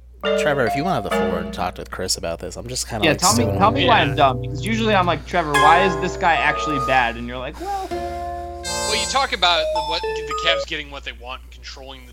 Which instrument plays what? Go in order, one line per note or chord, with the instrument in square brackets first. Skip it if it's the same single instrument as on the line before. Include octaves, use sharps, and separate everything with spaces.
[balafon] G3 A4 D5 D#5
F5
F#3 G#3 A#4 C#5 E5 G#5
[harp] G2 B2 C4
[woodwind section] G2 C3 [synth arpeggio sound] G#5 C6 G#6
[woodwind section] F#2 A3 D#6
[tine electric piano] D#2 C#5 [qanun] F4
[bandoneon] A#2 F3 [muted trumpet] C5
[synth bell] D#5
A5
A4
D#6
C#5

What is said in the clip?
Trevor, if you want to have the floor and talk with Chris about this, I'm just kind of yeah. Like tell me, tell me yeah. why I'm dumb because usually I'm like Trevor, why is this guy actually bad? And you're like, well, well, you talk about the, what the Cavs getting what they want and controlling the